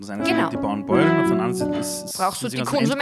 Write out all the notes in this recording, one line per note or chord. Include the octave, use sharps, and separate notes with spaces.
C#4 E4
C#4
F#3 E4
F#3
D4